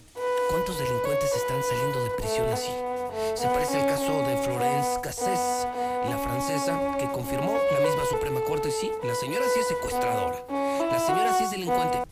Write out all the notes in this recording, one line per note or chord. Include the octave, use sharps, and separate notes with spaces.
B4
B4
C#5
B4
A3
B3
A3
B3
C#4
C#4
B3
B3
B3
C#4
C#4
C#5
B4
A4
B4
B4
B3
C#4
E4
F#4
B3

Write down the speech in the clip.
¿Cuántos delincuentes están saliendo de prisión así? Se parece al caso de Florence Cassés, la francesa, que confirmó la misma Suprema Corte, sí, la señora sí es secuestradora, la señora sí es delincuente,